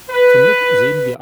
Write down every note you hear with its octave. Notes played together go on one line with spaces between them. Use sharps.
B4